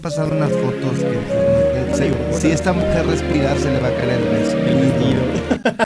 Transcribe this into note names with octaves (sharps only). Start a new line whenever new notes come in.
C#3 F3 G#3 D5
C#5
C5
B4
D#2 D#3 F#3 C#5
D5
D5
D#2 D3 G3 C4 F4 D5
D5
D#5
C5
C#5
C#3 E3 G3 A#3 D#4 C#5
C#5
D5
C#5
D#2 D3 F3 A#3 D4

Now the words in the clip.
pasado en las fotos que dices, no, eh, No se- digo, o si sea- esta mujer respira, se le va a caer el vestido. el vestido.